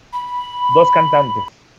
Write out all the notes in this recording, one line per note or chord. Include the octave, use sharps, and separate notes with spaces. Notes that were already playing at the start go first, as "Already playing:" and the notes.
B5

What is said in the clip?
dos cantantes,